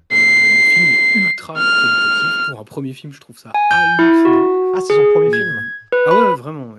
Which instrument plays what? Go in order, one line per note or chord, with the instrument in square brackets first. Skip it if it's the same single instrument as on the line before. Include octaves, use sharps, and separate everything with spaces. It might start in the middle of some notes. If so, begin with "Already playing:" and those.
[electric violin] C7
F6
[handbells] G#5
G6
E4
F#4
G#4
G#6
B4
B5